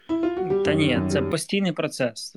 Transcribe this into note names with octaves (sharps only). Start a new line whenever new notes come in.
E4
F4
F#4
G3 G4
F#2
D#3
F#2
G3